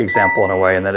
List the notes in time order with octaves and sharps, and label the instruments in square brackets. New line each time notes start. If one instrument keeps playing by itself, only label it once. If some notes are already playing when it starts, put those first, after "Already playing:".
[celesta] B6
A#5
B6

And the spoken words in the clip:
example in a way in that